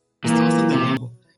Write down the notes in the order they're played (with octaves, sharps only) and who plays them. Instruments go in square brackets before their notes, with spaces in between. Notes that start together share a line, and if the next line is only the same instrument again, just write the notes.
[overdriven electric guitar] A#2 [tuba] E3
[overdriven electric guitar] C3